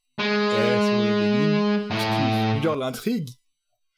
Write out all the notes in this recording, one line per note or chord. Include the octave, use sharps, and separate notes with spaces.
G#3
A2